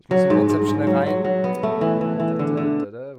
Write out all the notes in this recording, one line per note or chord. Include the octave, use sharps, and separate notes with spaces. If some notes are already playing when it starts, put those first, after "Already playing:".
F#3
G#2
G#2
G#2
F#3
F#3
F#3
B3
A3
E3
E3
E3
D3
D3